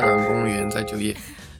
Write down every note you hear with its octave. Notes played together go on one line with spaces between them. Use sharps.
G#4 C5 F5 G5 D#6 C7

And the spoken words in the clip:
下岗公务员再就业，